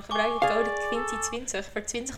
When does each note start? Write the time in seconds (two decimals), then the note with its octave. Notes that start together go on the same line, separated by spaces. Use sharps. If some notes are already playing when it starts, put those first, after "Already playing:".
0.11 G#5 C#6 D6
0.42 G#4 D5 F5
0.95 A4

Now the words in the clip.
Gebruik de code QUINTY20 voor